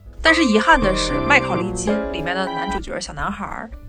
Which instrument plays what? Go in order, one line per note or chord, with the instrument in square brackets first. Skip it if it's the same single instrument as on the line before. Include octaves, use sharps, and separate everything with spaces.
[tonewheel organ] C5 D6 [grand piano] D#6
[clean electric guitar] D#3 G3 D#4 [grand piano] C#6
[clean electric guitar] C3 G3 [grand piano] D4 E4
[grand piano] A#2 F3 F#3
[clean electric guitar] C#4 E4 G#4 [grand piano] C5 D5 F6
[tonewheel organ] G5 B5